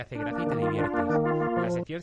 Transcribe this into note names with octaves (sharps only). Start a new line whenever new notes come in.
D4
A#3
D#3
F4
D4
A#3
D#3
F4
A#3
F3